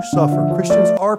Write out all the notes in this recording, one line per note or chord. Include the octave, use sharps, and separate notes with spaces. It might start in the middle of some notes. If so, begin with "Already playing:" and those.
Already playing: F5
D3
F3 E5
F3
A3 D5